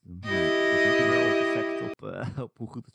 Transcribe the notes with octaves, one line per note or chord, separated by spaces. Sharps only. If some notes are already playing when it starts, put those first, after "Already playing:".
E4 G4 D#5